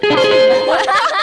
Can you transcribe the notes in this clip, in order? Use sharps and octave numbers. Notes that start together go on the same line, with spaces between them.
G#4
D4
C5
G#4
C5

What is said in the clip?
八 D 魔幻，